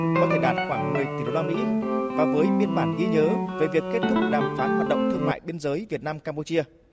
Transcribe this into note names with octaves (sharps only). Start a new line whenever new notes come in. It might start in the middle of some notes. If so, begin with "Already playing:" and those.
Already playing: E3
F#3 C5
D5
F#3 F#5
F#5
D3 G5
E5
D3 F#5
F#3 A4
A3 G4
C4 G4
C4
G3
E3
A3
F#3
F#3 F#4
F#3
A3 F#4
E4
F#4
D3
G4
A3 G4
C4
D3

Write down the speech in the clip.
có thể đạt khoảng 10 tỷ đô la Mỹ và với biên bản ghi nhớ về việc kết thúc đàm phán hoạt động thương mại biên giới Việt Nam Campuchia–